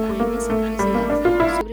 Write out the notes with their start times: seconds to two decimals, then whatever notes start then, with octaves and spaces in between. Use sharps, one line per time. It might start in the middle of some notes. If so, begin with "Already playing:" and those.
Already playing: A3
0.20 A#3
0.50 A3
0.79 G3
0.95 A#3
1.10 D4
1.25 F4
1.40 E4